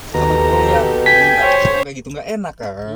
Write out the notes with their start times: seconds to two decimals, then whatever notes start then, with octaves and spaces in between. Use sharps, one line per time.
0.14 D#2 B2 G4 A4 A#5
1.06 G5 G#5 B6
1.41 C5 C#5